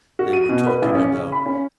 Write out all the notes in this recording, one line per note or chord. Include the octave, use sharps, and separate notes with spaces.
F#4
D#7
B2
B4
A1
C#4
C#3
B5
C#4